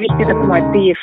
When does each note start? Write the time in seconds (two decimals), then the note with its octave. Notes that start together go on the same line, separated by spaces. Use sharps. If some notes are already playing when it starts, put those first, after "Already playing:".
0.09 D#2
0.25 D#3 A3
0.40 C#3
0.56 G#3 D#4